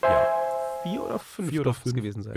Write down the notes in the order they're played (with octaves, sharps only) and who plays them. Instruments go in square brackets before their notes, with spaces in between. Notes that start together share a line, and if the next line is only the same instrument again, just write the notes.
[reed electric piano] C5 E5 G#5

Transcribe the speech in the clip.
Ja, vier oder fünf, vier oder fünf gewesen sein.